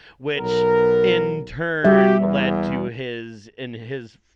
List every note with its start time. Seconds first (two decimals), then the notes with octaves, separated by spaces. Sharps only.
0.37 B1 B3 A#4
1.85 G3 F#4 G4 E5
2.19 E2